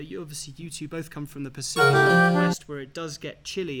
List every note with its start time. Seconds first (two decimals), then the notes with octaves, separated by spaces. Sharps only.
1.76 C#3 A#4 F#5 C#6
1.92 A2 A#3 G4
2.06 F3 G3
2.34 D4